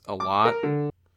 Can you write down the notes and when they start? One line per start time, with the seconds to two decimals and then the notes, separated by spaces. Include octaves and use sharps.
0.20 D6
0.45 A#4
0.63 D3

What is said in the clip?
a lot.